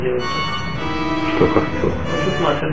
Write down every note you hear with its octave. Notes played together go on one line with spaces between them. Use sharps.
A#5 C#6 D6 E6 F#6
D#4 E4 G4 A#4 E5
E2 B4 C5
D3 C#5 D5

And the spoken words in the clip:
делают так? Что, как делать? Тут массер